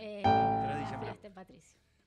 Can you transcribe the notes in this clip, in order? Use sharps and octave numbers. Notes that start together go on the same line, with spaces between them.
A1 G5